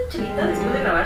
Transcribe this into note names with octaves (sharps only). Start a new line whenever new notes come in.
G3
G#3
G3
F3
G3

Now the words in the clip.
chelita después de grabar